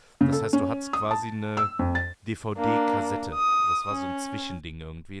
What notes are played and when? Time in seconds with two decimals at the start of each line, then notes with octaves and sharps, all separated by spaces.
0.21 C#3
0.32 A4
0.53 C#4
0.93 D#6
1.11 A5
1.57 E6
1.79 F2
1.95 A6
2.57 A#3 D4
3.34 D#6
3.92 C#4